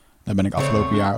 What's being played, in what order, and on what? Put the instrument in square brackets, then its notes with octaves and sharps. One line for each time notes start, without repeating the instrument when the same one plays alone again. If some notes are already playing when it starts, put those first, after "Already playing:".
[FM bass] C#3 [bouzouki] A3 C4 C#5
[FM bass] E2
D4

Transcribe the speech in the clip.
Daar ben ik afgelopen jaar